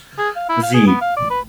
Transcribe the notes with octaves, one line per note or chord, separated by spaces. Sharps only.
G#4
F5
E4
F5
G#4
B3
F5
D5
B4